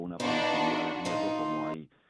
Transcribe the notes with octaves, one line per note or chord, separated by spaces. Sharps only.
B3 D4 D#4 F4 F#4
D#4 F4